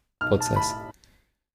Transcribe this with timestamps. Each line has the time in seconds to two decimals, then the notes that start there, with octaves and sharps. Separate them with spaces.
0.21 B1 F6
0.40 A5
0.47 A2
0.56 B5
0.60 A5